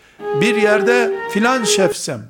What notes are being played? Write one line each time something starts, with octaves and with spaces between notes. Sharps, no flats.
G#4
G4
A#4
G#4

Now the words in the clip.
bir yerde filan şefsem